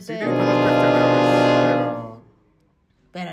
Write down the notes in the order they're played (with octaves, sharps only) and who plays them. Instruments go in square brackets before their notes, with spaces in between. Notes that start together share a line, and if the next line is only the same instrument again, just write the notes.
[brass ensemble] B2 D#3 F3 D4 F4 G#4